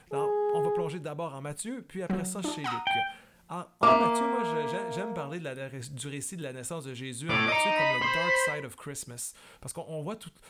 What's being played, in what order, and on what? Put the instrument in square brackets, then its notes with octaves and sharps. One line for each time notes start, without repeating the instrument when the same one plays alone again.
[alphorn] G#4
[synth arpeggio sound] F#3
D4
F#5 A#5 D#6
[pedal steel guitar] G5
[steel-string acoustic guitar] A#3 [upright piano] E5 D6
[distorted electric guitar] A2 [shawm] D6
[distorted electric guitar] D#5 A#5
[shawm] B5
[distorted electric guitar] C5